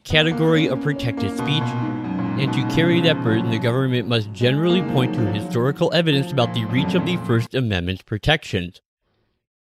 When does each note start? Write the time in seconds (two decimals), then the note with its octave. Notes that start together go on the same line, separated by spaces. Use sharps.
0.10 B3
0.21 B3
0.31 A#3
0.54 C#4
0.96 C#4
1.17 A#3
1.38 B2
1.61 A#2
1.82 G#2
2.04 F#2
2.19 A#2
2.25 G#2
2.47 B2
2.69 C#3
2.96 F3
3.26 F#3
4.41 G#3
4.69 A#3
4.80 D#3
4.89 F3
4.98 F#3
5.18 F3
5.26 F#3
6.12 F3
6.41 A#2
6.69 F#2
6.78 F2
6.84 F#2
6.98 A#2